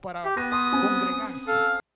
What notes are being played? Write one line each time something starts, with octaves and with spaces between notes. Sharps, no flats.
G4
B3 A#6 D#7
C6 D#6
C4 C#4 G#5
A4 F5